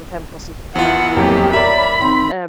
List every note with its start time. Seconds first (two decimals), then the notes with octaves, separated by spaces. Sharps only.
0.75 E2 E4 F4 F#5
1.16 F2 F#3 A#3 G4
1.53 A#4 C#5 D5 E5 B5
2.00 D#3 C4 C6